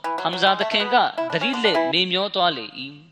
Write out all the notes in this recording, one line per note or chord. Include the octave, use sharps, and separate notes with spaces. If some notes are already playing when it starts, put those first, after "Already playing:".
E3
F#3
F#3
G#3
A3
A3
B2 B3
E4
D4
C#4
D3 D4
D4
E3 E4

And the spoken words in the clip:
ဟမ်ဇာတခင်ကသတိလက်မေမျောသွားလေ၏